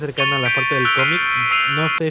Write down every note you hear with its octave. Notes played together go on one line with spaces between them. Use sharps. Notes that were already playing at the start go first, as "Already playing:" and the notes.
C#6 A6 C#7 D#7 F7 G7
G6 B6 D7
E6 F#6 D7 F7 G7
F6 F#6 B6 C7 D#7
E6 B6 C7 D#7 F7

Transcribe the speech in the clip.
cercana a la parte del cómic, no sé